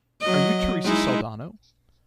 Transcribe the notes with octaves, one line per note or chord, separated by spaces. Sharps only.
F#3 D#5
G#3 D#4 E4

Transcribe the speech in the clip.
are you Teresa Saldana?